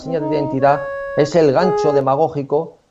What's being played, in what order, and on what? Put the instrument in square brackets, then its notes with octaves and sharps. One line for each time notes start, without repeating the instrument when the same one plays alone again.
[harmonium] C4
D#4
C#5
G#4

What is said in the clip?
señas de identidad es el gancho demagógico